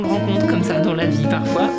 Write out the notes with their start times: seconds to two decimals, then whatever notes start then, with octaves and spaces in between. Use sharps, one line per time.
0.04 E4
0.13 A2 D#4
0.35 D#4
0.43 E4
0.58 F3 A#3
0.72 D#4
1.02 A2 D4
1.24 C#4
1.46 F3 A#3 C#4
1.58 C#4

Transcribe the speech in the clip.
le rencontre comme ça dans la vie parfois,